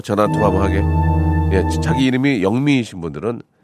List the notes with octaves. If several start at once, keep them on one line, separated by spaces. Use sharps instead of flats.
E2 D#3 A5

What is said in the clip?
전화 한통 한번 하게. 예, 자기 이름이 영미이신 분들은